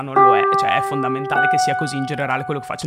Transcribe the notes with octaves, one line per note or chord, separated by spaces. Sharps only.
G4
F#5